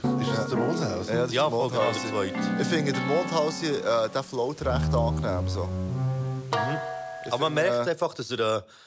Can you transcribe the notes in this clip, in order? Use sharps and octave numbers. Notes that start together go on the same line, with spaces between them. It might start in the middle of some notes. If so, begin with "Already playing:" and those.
C#3 A3 B3 F#4
A#4
G#3 B3 D#4 E4 F#4 A#4
E3
G2 C4 F4 F#4 A4
B2 F#3 A3 B3 D4
D3 C#4 A4
D#2
F#2
C3
A#3 E5 F#5 G#6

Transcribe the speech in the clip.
klar. Ist das ja. der Mondhaus? Ja, das ist Ja, der voll genau, Mondhaus. der zweite. Ich finde, der Mondhaus, äh, der float recht angenehm, so. Ich Aber man finde, merkt äh, einfach, dass er äh,